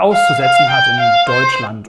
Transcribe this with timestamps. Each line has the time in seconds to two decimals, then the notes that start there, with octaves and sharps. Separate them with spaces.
0.12 F5
0.42 F5
0.70 G5
1.00 F5
1.29 C5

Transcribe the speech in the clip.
auszusetzen hat in Deutschland